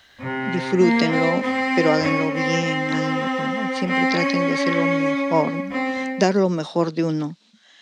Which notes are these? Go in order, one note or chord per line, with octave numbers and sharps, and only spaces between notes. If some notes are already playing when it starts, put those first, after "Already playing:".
C3
A#3
C4
C4
C#4
C4
C4
C4
C#4
C4